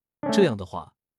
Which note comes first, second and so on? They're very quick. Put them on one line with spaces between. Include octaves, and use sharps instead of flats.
D4 C#4 A3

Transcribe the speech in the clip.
这样的话，